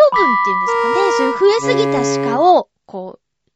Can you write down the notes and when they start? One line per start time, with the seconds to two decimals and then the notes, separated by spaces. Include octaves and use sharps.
0.12 B5 D6 B6
0.68 A#4
1.61 C#3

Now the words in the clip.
処分っていうんですかね、そういう増えすぎた鹿を、こ